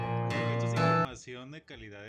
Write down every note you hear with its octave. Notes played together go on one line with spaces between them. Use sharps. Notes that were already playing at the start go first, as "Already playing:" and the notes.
Already playing: A#2 F3
A#2
E3 A4